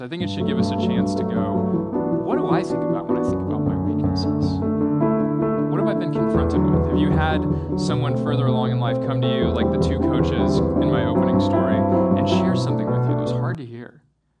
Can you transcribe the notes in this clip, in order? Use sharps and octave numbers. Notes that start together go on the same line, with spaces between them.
G2
F#3 A3
G2
F#3 A3
G2
F#3 A3
G2
F#3 A3
E3
B3 D4 F#4
E3
B3 D4 F#4
E3
B3 D4 F#4
E3
B3 D4 F#4
F#2
D3 A3
F#2
D3 A3
F#2
D3 A3
F#2
D3 A3
D3
A3 E4
D3
A3 E4
D3
A3 E4
D3
A3 E4
E2
D3 F#3
E2
D3 F#3
E2
D3 F#3
E2
D3 F#3
B2
A3 C4
B2
A3 C4
B2
A3 C4
B2
A3 C4
E2
D3 G3 C4 E4
E2
D3 G3 C4 E4
E2
D3 G3 C4 E4
E2
D3 G3 C4 E4
G2
F#3 C4 E4
G2
F#3 C4 E4
G2
F#3 C4 E4
G2
F#3 C4 E4
B2
A3 D4
B2
A3 D4
B2